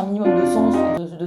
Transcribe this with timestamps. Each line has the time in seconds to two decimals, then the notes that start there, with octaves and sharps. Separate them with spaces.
0.25 F2 D4 F4
0.41 C3
0.58 F2
0.73 D#4 G4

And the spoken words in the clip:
un minimum de, sens, de,